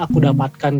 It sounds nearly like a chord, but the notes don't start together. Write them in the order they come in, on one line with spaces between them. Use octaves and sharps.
B3 D#3 C3 C#4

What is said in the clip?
aku dapatkan